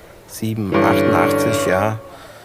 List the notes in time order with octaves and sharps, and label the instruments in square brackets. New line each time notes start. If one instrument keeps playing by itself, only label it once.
[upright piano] G2 E3 [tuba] D3 [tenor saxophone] C#4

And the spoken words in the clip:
7, 88, ja.